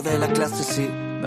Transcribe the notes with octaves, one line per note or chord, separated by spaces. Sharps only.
A2 A4
G#4
F#3 A3 A4
A2
G4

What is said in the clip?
de la clase, sí. Me